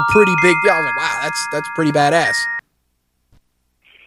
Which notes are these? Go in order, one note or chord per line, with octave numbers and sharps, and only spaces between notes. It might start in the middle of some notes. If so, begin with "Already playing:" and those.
Already playing: A#5 D6 F6
D#7
C7
G#6
A#6